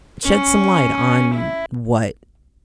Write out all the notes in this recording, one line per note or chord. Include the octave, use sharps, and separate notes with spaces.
C#4
E4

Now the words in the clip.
sheds some light on what